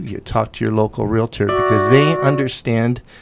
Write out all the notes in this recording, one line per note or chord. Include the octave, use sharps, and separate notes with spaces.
F#4 D5 E5